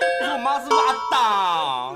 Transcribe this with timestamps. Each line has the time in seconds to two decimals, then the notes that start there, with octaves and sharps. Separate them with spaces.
0.01 C5 F5 G6 G#6
0.71 A4 A#5 B5 C#6 E6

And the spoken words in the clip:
我妈是不是阿大？